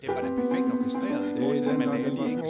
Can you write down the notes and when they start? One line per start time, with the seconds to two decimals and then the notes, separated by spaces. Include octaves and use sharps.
0.08 G4 B4
0.22 C4
0.37 B3
0.51 C4
0.67 B3
0.81 B3
0.95 C4
1.09 B3 D4
1.39 B3
1.66 C4
2.24 B3